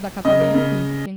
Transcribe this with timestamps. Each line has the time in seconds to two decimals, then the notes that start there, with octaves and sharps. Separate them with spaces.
0.25 C#3 D#5
0.39 A#3
0.54 C#3